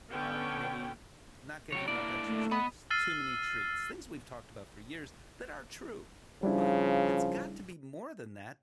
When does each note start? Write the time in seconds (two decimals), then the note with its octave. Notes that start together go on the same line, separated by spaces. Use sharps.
0.11 D3 B3 C#4 G5
1.72 C#3 F#3 C#5 G5
1.88 A#3 D4 E4 D5
2.25 A3
2.51 B3 D#5 B5
2.90 E6 F6 A6 C7 D#7
6.43 C#3 F3 G3 D4 E4